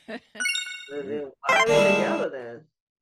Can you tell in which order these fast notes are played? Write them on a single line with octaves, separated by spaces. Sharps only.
A#3 D4 G#3 G3 E4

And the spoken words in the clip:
why are they together then?